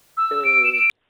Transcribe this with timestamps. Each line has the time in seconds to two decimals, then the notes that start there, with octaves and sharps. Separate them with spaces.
0.17 E6
0.45 D7
0.64 E7
0.73 D7